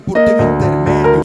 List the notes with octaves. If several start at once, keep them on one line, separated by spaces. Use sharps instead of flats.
A#3 D#5
D2
D2
D2
A#4